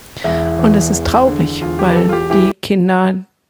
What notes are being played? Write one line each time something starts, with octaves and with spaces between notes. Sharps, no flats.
E1 E4
E2
E1
D3
E1 F4
G4
B4
E1 A4
F4
G4
E3 G4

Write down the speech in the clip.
Und das ist traurig, weil die Kinder,